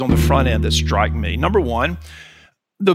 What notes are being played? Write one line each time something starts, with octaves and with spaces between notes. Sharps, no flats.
D#2 F4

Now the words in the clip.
on the front end that strike me. Number one, the